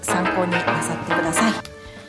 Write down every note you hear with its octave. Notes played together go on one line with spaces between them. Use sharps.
A2 G#3 B3
D#4 E4 G#4 A4
A#4 C5 D#5 F#5 A5 A#5
A#2 G3 G#3 A#3 D#4 A#4
E3 F3 C4 D#4
F3 A3 C4 D#4 G4